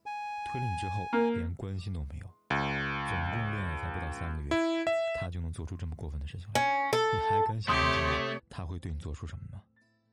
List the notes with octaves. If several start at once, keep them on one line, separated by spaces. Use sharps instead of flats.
G#5
A#3
C#2
E4
E5
C#4
A4
C3 A3 G4 C#5 C6 D#6 G6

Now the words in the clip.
推了你之后连关心都没有，总共恋爱才不到三个月。他就能做出这么过分的事情来，你还敢想象将来他会对你做出什么吗？